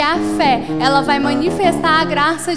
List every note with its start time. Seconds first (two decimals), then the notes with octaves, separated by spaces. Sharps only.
0.15 G#2
0.42 D#1
0.68 D#3
1.06 A#2
1.23 B2
1.46 E2
1.63 D2
1.83 F2
2.00 F3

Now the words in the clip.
a fé, ela vai manifestar a graça